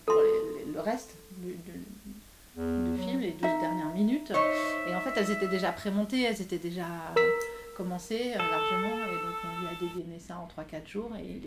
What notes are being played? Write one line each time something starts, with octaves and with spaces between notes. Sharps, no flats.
A4 C6
E2
F#3
D#4 E5
D#4 C5 C#5 E5
A#4 E6 B6
A4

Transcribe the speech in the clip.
pour le reste du, du- du film, les 12 dernières minutes. Et en fait, elles étaient déjà prémontées, elles étaient déjà euh, commencées euh, largement, et donc on lui a dégainé ça en 3-4 jours, et il